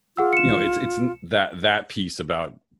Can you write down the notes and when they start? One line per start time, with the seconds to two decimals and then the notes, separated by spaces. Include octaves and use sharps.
0.17 F4 G#4 F#5 E6
0.33 C#7 E7